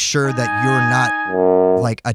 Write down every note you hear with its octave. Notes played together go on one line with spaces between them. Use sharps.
D#4 G#5
F#2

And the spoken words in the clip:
sure that you're not like a